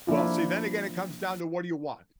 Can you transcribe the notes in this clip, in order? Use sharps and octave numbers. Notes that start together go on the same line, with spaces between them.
F3 A#3 D4 E4 F4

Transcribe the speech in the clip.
Well, see, then again, it comes down to what do you want?